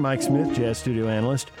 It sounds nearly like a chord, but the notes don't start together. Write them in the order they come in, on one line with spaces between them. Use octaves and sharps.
E4 D4 F4 C#4 G#4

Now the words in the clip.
Mike Smith, Jazz studio analyst.